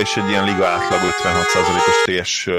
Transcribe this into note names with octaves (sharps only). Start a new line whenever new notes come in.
G4 A4
G#4 A#4
G4 A4
F#4 G#4
F4 G4
F#4 G#4
F#4 G#4
F#4 G#4
G#4 A#4
A#4
G4 A4
G#4 A#4